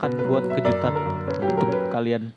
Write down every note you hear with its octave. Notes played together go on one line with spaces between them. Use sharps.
B2 B4
B4
F#3
B4
F#3
E5
F#2 D5
D3
A#4
F#2
C#4 B4
G4
F#3
A#4
C#4 B4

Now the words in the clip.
akan membuat kejutan Mm-mm. untuk kalian